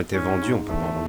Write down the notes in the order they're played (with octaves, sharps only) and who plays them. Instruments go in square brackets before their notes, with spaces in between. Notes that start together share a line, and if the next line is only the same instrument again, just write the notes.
[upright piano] G#2 [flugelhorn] C#4
[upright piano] G#2
[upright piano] E2 [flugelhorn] A3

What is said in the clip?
été vendus, on peut pas en vendre